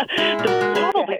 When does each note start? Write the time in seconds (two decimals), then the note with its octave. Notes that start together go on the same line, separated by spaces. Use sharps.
0.17 G#3 E4 G#4
0.39 A#2
0.47 F#4 A#4
0.61 G#3
0.75 G#4 B4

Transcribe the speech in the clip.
the, probably okay.